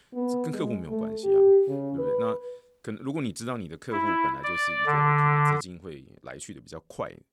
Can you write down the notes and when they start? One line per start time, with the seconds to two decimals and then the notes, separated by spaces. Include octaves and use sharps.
0.14 B3
0.54 G#3
0.89 A3
1.24 G4
1.67 C#3
1.98 B4
3.92 E4
4.43 D5
4.86 D3